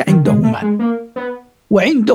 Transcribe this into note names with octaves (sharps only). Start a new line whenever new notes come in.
D#3
G#3
A3
G#3
A#3
B3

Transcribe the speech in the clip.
عنده مال وعنده